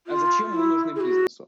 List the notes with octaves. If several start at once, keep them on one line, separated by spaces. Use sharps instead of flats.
F4
E4
G#4
F#4